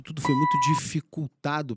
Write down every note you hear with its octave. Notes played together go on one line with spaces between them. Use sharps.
B5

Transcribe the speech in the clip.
tudo foi muito dificultado